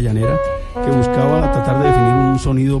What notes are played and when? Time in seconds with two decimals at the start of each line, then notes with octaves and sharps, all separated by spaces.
0.22 C#5
0.76 B3
1.43 C#4
1.84 F#4